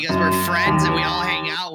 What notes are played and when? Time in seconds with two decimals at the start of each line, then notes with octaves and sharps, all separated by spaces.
0.09 F#2
0.66 D#2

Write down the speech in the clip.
because we're friends and we all hang out.